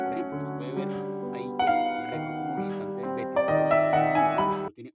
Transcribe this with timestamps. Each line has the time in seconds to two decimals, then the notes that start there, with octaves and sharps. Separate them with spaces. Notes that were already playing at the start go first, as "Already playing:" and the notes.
Already playing: F#3 A3 C#4 F#5
0.32 D3
0.76 G3
1.23 B3
1.59 F#5
1.67 D#4 F5
2.12 D#3
2.57 G3
3.03 C4
3.36 D5
3.48 D#3 D#5
3.71 E5
3.93 D#3 F#5
4.15 G#5
4.38 G3 B5